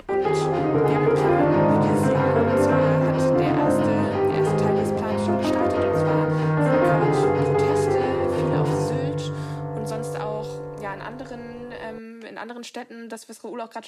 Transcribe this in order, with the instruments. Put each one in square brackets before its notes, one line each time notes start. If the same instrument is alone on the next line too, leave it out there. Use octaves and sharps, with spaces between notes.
[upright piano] F2 G4
D#3 G#4
F2 G4
F4
D3
D#4
D3 A#4
G#4
D3
G#4
F2 A#4
G4
F2
F4
D#3 D4
D#4
G#2 D4
D3
G2
D3 C4
G2 C4
G2 A#3
C4
G2
D4
D#3 C4
D#3
F2
F2 C4
D3 F4
D3 D#4
D4
G#2 C4
G#2
G2 D#4
G2 G4
D#3 G4
G#2 G#4
F2 G4
F2
G#2
G#2
C3 F4
F2 D#4
G2 F4
G2 D#4
D#3
D#3
D#3
D#3
D#3 D4
C4
D#3 D#4
F4
D3
G#4
D3
G4
G2 G#4
D3
G2 G#4
G2
F2 G4
F2
G2
D#3
D3
G2